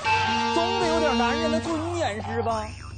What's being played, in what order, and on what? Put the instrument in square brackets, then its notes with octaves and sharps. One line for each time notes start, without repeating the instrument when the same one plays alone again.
[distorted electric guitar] G4 A#4 [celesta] A5 G6 E7
[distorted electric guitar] A#3